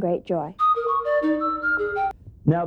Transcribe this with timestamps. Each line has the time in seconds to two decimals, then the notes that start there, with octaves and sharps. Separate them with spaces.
0.59 D#6
0.76 A#4
0.88 C#6
1.04 D5
1.22 D#4
1.40 E6
1.62 F6
1.78 G#4
1.95 G5